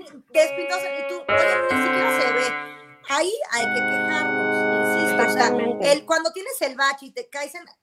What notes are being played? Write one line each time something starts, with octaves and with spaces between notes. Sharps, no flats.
C#4
G#3 C5 C#5 D#5 E6
D3 C4
G#2 C3 G#3 F#5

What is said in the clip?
despintados. Y tú, oye, ni siquiera se ve. Ahí hay que quejarnos, insisto. O sea, el, cuando tienes el bache y te caes en.